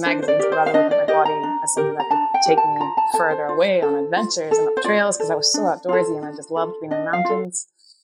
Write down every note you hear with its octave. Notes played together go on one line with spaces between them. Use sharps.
D4 C5
C5
D5
G4 A#4
C5
F5
D4 D#5
D5
G4 A#4 D#5
A#5
D4
G4 A#4
A#5
D4 A5
G5
G4 A#4
A5
F4 A#5
A5
A4 A5
C5
F4
A4
F4
A4
C5
F4 D5
A4
D4
F4 A4
D4
F4 A4
D4 D#5
F5
F4 A4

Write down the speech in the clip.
magazines, but rather looking at my body as something that could take me further away on adventures and up trails because I was so outdoorsy and I just loved being in the mountains.